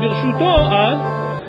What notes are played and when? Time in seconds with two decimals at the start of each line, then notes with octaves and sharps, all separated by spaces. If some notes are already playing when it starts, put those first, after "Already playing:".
Already playing: D3 A3
0.10 C5
0.33 C4
0.57 D3 G4
0.80 A3
1.04 C5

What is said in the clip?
ברשותו, אז